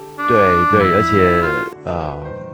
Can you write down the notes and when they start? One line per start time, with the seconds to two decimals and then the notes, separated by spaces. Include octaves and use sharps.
0.19 D4
0.81 E4
1.42 F4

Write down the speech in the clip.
对对，而且呃，